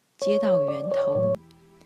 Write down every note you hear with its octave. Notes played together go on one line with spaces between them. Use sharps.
C#5
C#5
D5
C#5
A2 F#3 C#5